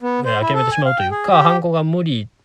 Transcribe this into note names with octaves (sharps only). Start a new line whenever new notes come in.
B3
C5
E4
A4
G#5
F5
G5
G#4
G4
G4